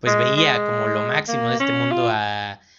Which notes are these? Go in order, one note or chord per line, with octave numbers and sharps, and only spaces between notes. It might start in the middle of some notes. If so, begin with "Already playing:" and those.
G#3
G#3
A#3
C#4
F4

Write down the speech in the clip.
pues veía como lo máximo de este mundo a,